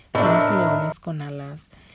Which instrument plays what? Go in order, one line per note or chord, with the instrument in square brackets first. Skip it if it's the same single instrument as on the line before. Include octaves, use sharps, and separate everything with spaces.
[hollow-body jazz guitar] A2 D4 [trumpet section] A#4 E5 [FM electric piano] D#5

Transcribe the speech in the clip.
tienes leones con alas